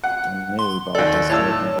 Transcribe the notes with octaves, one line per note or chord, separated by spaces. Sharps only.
F#5
C6
D#2 A4 D5
A2 C#5 A5 E6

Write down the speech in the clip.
to nie je iba otázka jedného